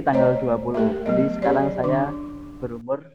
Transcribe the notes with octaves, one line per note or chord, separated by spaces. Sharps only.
A3 C5 C#5 D#5 A#5
A3 G4 A#4 E5
F#3 B3 D#5
C#4 G4 G#4 C#5 D5
D3 D4 D6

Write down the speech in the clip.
tanggal 20. Jadi sekarang saya berumur